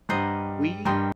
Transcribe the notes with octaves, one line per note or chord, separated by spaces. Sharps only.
G2 G3 C5 D#5 F#5 A#5
G2 G3 A#4 D#5 G5 C6